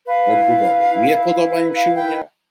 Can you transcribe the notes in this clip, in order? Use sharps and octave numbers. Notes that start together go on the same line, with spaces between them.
B4 F5
E4
B4
B4
E4
E4
E4
B4
E4 F5
B4 G5